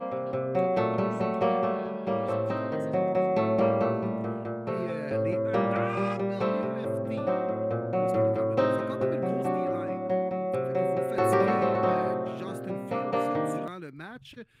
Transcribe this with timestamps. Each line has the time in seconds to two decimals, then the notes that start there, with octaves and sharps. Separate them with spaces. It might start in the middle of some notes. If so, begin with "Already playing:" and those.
Already playing: G3 A#3 C4
0.11 C3
0.33 C3
0.55 F#3
0.76 A#2 A3
0.98 G3 A3
1.19 F#3 A3
1.41 F#3 G3 A#3
1.63 G3 A3
1.85 G3
2.07 A2 G3 A#3
2.28 A2 A3 C4
2.50 C3 C4 D#4
2.72 D#3
2.93 F#3
3.15 F#3
3.36 A2 A3
3.58 A2 G3 A#3
3.81 A#2 A3
4.02 G3
4.24 A#2
4.45 A#2
4.67 C3 A3
4.88 C3
5.11 A2
5.32 A2
5.53 A#2 G3 A#3
5.76 A#2
5.97 G3
6.19 G3
6.40 G3 A3 C4
6.63 C3
6.84 A2
7.05 A2
7.17 D4
7.27 F#3 C4 D#4
7.49 A2
7.71 A#2
7.93 F#3
8.14 A2
8.36 A2
8.57 C3 C4 D#4
8.79 C3
9.01 C3
9.22 F#3
9.44 F#3 D4 F#4
9.66 A2
9.88 F#3
10.09 F#3
10.31 F#3
10.53 C3
10.75 F#3
10.97 C3
11.18 A2 F#4 A4
11.32 G4 A#4
11.40 G3
11.47 F#4 A4
11.61 A2 A3 C4
11.75 F#4
11.83 F#3 C4 D#4
12.05 C3
12.26 C3
12.48 A#2
12.69 G3
12.91 C3 A#3 D4
13.12 C3 A#3 D4
13.35 D#3